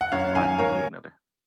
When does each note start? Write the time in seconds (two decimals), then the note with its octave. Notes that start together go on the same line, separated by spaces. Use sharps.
0.01 F#5
0.12 F#2 C#5 F5
0.35 D#3 F5 G#5
0.58 G#2 A#4 C#5